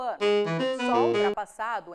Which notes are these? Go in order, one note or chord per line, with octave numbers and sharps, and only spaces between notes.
G#3
E3
C4
B3
A#2
G#3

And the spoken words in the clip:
ano, só ultrapassado